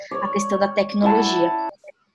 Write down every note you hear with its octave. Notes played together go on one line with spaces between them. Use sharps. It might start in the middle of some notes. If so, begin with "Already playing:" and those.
C#5 D5
E4 F#5 A5